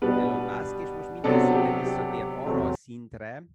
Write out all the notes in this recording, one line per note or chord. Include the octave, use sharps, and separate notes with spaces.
B2 G3 B3 D4 B4
C3 F#3 B3 D4 A4
G4
G4
E2 C3 F#3 A3 C4